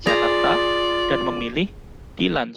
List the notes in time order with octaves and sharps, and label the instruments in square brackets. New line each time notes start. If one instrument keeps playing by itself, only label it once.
[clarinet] F4 [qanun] G#4 A#5 [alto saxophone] D5